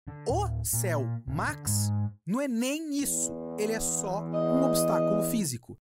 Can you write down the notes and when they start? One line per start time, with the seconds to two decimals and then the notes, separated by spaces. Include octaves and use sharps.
0.08 D3
0.30 D1
0.73 A#2
1.28 D#1
1.49 D3
1.66 G#2
3.01 E2
4.33 D#5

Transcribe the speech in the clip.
O Cell Max não é nem isso. Ele é só um obstáculo físico.